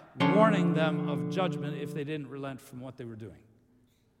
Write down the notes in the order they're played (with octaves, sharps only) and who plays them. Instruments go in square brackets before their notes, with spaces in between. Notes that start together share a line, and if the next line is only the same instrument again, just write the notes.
[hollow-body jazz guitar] D3 F3 C#4 C#5 C6